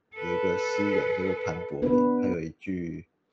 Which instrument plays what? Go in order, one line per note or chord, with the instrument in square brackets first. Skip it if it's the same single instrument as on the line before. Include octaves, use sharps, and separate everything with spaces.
[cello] A4 B4
[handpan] B3 D4 B4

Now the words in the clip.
有一个诗人叫做潘柏林，他有一句